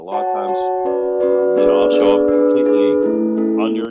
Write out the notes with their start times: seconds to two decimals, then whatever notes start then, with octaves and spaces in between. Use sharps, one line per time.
0.12 F#4 C#5 F#5 A5
0.48 F#4 C#5 F#5 A5
0.85 C#4 F#4 B4 D5
1.20 C#4 F#4 B4 D5
1.56 B3 D4 G#4 B4 D5
1.92 B3 D4 G#4 B4 D5
2.28 D4 G#4 B4
2.65 D4 G#4 B4
3.01 A3 C#4 E4 A4
3.37 A3 C#4 E4 A4